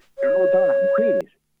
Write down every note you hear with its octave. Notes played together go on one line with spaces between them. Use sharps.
C#5